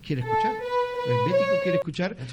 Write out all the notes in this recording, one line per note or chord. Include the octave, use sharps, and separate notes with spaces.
A4
B4
B4
C#5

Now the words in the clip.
quiere escuchar. El Bético quiere escuchar